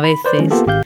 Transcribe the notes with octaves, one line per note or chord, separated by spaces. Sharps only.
B5
B4 C5 D5
D#3 F3 G#3 C#4
A#3 B3 F4 G4 A4
G#1 G4 F5 G6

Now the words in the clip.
veces